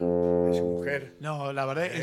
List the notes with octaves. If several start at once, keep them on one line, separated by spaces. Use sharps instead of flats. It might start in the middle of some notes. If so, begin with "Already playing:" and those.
Already playing: F2